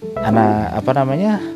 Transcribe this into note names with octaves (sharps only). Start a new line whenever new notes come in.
C2 G#3 B4 E5
B3 C4 E4 F4 G4
E2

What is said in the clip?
anak apa namanya